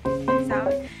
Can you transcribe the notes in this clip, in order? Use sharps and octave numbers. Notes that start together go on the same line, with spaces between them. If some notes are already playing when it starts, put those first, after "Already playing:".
C#3 C5
C4 C5
C4 C5
C#5